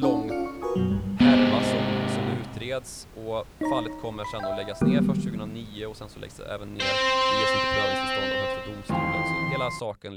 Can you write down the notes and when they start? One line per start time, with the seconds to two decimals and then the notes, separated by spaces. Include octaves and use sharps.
0.02 C#4 D#4 A4 F#5 A5
0.28 C#4 F4 D5 F5 F6 C#7
0.46 C#6
0.62 F#4 A#4 B4 G#5 C#6 D#6
0.76 F#2 B2 F#3
0.90 A1 G2 G3
1.20 G#2 C3 B3
3.61 D#4 C#5 A#5
4.24 B5
4.40 E5 G5
4.81 D#3 F#3 G3 A#3 B3 G4
6.80 C4 C5
8.89 F2 D#3 E3 F5 G5 C6